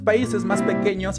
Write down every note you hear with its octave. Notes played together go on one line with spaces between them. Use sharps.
A#2
G3 C4 E4